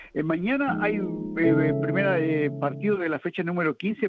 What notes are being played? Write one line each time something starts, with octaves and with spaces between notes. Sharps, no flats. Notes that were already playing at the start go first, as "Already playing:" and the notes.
F3 G#3 A#3 D#4
C#3 E3 C#4 A4 E5